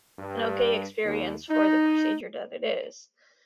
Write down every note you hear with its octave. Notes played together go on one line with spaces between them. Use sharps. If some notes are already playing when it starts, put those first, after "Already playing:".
G2
D#2
D#4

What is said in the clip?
an okay experience for the procedure that it is.